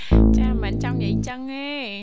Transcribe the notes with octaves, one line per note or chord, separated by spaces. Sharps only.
A1